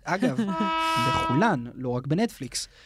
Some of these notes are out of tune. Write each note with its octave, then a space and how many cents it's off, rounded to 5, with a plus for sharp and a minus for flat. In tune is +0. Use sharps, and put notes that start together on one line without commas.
E4 -30